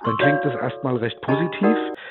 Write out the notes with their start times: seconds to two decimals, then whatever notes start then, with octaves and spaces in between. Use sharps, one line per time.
0.04 C6 C#6 E6
0.19 E4 F#4 C#5 D5 F5
0.55 A4
1.28 D4 G4 G#4 D#5 A5 B5
1.63 D#4 F#4 A#4 D5 F#5 D#6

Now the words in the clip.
dann klingt das erstmal recht positiv.